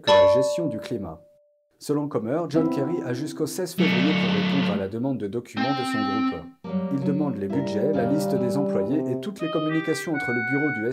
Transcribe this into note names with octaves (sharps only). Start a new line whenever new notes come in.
D5 A5 B5 C#6
B3 C4 E4 E5
F#3 A3
C4 G5
F#3 G3 A#3
F#3
G3 E4 A#4
D#2 A#2 C#3
E3
C3
D#5
G4
F#5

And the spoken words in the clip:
que la gestion du climat. Selon Comer, John Kerry a jusqu'au 16 février pour répondre à la demande de documents de son groupe. Il demande les budgets, la liste des employés et toutes les communications entre le bureau du